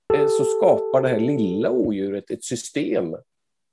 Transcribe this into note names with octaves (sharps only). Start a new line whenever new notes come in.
G4 A4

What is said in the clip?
så skapar det här lilla odjuret ett system